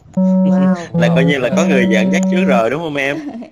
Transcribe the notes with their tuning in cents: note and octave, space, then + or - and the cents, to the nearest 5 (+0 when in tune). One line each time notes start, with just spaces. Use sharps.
F#3 +20
E3 +40
F#3 +35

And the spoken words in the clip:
Wow. Là coi như là có người dẫn dắt trước rồi đúng không em?